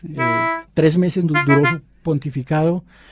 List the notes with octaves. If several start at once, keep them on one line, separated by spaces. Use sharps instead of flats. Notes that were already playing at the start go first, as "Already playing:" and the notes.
E4
F4
E4
F4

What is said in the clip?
Eh, tres meses duró su pontificado.